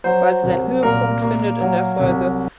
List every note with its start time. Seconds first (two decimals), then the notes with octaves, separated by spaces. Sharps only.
0.04 F#3 C5
0.43 C2
0.82 A#2 A#4
1.21 A#3
1.60 F#3
1.99 C2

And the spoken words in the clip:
quasi seinen Höhepunkt findet in der Folge,